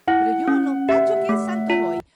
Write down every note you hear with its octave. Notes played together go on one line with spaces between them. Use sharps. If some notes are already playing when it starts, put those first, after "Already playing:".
E4 F#5
C#4
G4 E5
A3
F4